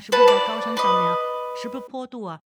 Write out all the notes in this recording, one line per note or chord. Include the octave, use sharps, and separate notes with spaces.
B4 F#5 A5
D5
B4 D#5